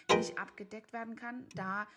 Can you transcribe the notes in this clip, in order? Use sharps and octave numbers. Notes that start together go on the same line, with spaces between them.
F4 G#4 A#4 B4 D#5 G5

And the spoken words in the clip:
nicht abgedeckt werden kann. Da